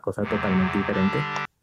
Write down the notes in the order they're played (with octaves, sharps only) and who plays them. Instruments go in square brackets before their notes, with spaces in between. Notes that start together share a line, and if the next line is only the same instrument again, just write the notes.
[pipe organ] E2 C3 F#3
D3 G3 D4 G4